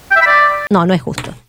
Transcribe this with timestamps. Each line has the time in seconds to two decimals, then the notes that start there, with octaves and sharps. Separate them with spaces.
0.11 G5
0.16 E5
0.21 B5
0.26 D5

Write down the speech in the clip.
No, no es justo.